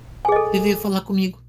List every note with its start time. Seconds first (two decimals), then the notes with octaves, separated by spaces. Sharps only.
0.25 G#5
0.28 G#4
0.32 D#5
0.36 A4